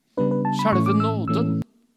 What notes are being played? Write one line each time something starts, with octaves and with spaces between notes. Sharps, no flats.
C#3 G3 B3 D4 B4
B4
A5
B5
A2 E3 A3 C#4 C#6
D6
E6
A2 E3 A3 C#4 E6